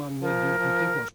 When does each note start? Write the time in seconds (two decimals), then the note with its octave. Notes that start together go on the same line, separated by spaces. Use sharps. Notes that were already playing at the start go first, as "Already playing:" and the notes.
0.22 F3 A#4
0.59 F3